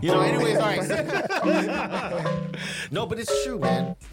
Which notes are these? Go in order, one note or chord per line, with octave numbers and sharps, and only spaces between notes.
D3 E3 F#3
F#3 G#3 D#4 F4
D#3 F#3 C5 D5
G#4 C#5 D5
F3 F#3 A#4 E5 G5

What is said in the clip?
You know, anyways, all right. No, but it's true, man.